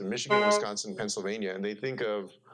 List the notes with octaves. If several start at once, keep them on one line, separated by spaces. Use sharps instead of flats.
G#3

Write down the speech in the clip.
in Michigan, Wisconsin, Pennsylvania, and they think of